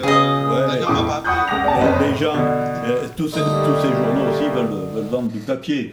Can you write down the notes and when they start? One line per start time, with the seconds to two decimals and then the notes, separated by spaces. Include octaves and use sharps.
0.03 C#3 G#4 D#5
0.87 E1 A2 D6
1.24 F#5 B5 C#6 D#6 F#6 G6
1.48 C#2 F#5 D6 A#6 F7
1.64 D5 F#5 A5
1.81 F#1 F2 C#4 B4 C5 D#5
2.04 A2
2.34 B2 D3
3.33 D3 G3 A3 A#3 D#4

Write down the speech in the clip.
Euh, Ouais, Damien, mais- on m'a pas appelé. hein. Les, les gens, euh, tous, ces, tous ces journaux aussi veulent, veulent vendre du papier.